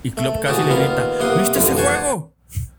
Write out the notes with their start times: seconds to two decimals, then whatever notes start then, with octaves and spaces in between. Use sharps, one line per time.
0.17 A3
0.46 A1 C#3 F#4 G4 A5 D#6
0.70 D#2 B3 F4 A#5
1.20 C3 A#3 F#5 C6 D#6
1.55 A1 F2 D3
1.77 C5 F#5 G#5 A5 C#6